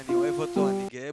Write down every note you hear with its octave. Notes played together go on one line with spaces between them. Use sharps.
F4
G3